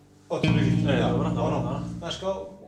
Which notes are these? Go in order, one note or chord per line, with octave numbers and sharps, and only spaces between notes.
A#1 D#3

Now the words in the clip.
Od prilike, E, da. dobro, dobro, ono, da. Znaš, kao,